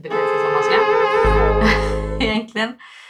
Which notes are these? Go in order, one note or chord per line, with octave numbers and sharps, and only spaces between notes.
G#4 A4 C5
G#1